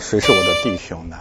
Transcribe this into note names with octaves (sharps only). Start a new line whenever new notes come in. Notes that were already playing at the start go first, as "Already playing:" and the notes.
D5